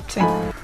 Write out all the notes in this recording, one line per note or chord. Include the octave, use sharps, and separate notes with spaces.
G#2 F3 A3 G#5 B5